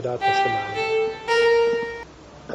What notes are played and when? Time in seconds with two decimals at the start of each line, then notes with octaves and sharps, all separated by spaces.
0.21 G4
0.75 A4
1.28 A#4